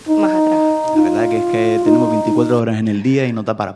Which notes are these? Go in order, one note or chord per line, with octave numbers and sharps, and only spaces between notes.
D#4
F4
D#4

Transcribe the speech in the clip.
más atrás. La verdad que es que tenemos 24 horas en el día y no está para